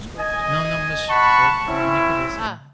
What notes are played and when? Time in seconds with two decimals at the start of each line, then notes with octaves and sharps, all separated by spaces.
0.18 D#5 G#5
1.10 F#5 A5 B5 C#6
1.68 C4 C#4 E4